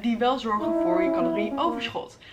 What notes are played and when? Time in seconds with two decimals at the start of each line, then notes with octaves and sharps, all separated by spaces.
0.59 D#4 E4
0.75 D#4
0.89 D#4
1.05 C#4
1.20 B3
1.35 G#3
1.51 C#4
1.66 A#3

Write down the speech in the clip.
Die wel zorgen voor je calorieoverschot.